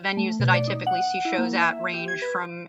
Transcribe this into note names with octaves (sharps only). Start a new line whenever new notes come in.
A3
B2
D5
D#4
F#5
E4
A#3
E5
G4
G#6
B4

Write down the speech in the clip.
venues that I typically see shows at range from